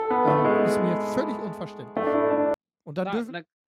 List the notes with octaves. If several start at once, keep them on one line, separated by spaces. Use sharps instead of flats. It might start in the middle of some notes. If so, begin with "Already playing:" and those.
Already playing: A4
B3
A3
G#3
A3
D4
E4
D4